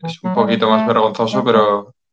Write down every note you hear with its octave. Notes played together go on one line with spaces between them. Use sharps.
E3
F#3
G#3
G3
A3
G#3
G#3